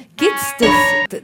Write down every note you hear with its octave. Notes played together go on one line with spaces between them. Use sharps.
C#4
D4 C#5 A#5 B5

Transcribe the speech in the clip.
Gibt es das,